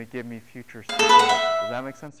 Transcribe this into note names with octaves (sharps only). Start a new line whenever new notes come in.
F5
A4
B4
F#5
E5